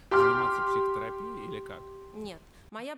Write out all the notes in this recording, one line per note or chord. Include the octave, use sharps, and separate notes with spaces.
G4 C6 D6 F6